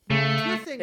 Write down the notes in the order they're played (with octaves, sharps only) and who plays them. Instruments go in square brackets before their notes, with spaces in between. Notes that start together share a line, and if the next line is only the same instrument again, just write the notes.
[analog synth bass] C#3 [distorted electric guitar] A3